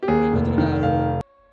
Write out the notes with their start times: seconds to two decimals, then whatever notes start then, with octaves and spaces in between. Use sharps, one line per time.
0.03 G4
0.08 D#2 G#4
0.33 F1
0.58 D#3
0.83 F1 F5